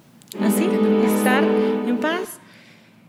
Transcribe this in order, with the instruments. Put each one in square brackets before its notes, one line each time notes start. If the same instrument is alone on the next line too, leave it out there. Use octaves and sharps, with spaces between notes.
[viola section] G3 G#3 B3 D#4 G4 A4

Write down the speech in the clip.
Así, en paz. estar en paz